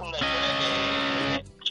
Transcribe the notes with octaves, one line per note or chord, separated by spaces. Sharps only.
C#4 D#5